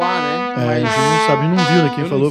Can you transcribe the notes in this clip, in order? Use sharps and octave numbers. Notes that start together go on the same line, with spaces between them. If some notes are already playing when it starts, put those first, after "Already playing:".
Already playing: B3
A3
B3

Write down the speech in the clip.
lá, né? É, Mas a gente não sabe, não viu, né? Quem eu falou